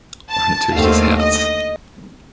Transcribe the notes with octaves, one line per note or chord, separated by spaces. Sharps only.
A5
D#2 D3 A3 C4 F5
D#5